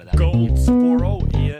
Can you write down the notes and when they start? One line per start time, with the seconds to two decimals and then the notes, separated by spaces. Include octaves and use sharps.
0.13 D2
0.33 A#2
0.49 C2
0.68 B3
0.99 F#1
1.20 D1
1.34 G1